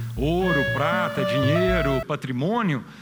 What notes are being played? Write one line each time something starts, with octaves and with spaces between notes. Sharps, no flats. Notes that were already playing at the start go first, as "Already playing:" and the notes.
Already playing: A#2
A#1
F3 C#5
A#2
D5
A3
F#3 D5
A2
E5
A1